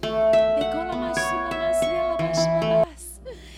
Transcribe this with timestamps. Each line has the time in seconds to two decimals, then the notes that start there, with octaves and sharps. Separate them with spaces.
0.03 A3
0.33 E5
0.61 F#5
0.92 B3
1.17 C#5
1.51 E5
1.82 C#6
2.19 E3
2.37 E4
2.62 A3